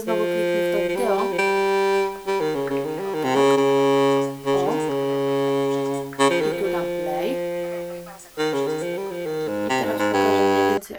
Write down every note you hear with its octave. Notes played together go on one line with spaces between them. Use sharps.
F3
F3
G3
G3
F3
G3
G3
D#3
C#3
C#3
D#3
G3
D#3
C3
C#3
C#3
C#3
D#3
C#3
C#3
F3
D#3
F3
F3
D#3
C#3
D#3
F3
G3
F3
D#3
G#2
C3
G#2
G#2
G2